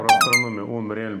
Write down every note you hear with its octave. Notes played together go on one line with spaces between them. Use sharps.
G5
D#6
C7